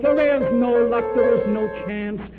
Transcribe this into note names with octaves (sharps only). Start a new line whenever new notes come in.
C5
C5
C#5
A4
C5
C#5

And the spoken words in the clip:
There is no luck. There is no chance.